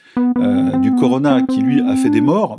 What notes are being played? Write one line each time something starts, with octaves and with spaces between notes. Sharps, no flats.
B3
B3
C4
C4
B3
C4
C4
B3
C4
D4